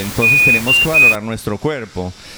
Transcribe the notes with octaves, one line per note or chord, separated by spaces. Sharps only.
D#7
F7
D#7